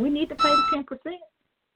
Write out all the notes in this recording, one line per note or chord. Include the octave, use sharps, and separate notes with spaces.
E6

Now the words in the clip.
We need to pay the 10%